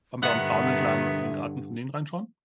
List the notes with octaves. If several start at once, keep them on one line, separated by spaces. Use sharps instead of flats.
G2 D3 D#3 B3 E5 F#5